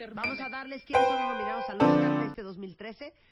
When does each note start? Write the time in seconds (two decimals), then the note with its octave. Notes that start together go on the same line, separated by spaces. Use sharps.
0.24 D7
0.93 B4 C5 G5
1.80 D3 F3 C4 D4 A4 B4